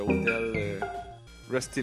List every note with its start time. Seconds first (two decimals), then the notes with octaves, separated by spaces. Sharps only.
0.07 E2 G3 C4 F#4 A#4 D7
0.27 F6 G6 D7 D#7
0.54 G1 E3 C7
0.82 G4 F5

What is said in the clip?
hôtel euh, Rusty